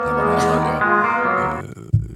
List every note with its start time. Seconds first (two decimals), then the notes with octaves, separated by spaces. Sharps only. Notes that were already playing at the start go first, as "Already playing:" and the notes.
Already playing: A#3 B3
0.15 G#3
0.48 D#3
0.81 G#3 F4
1.04 A#3
1.15 B3
1.25 F#3